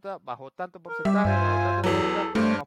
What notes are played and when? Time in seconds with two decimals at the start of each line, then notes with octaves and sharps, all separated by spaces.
0.88 A#4
1.05 G3 G4 E5
1.25 G2 F4 C5 G#5
1.84 E2 E3 F#3 A4
2.35 G2 A3 D4 C5 C#5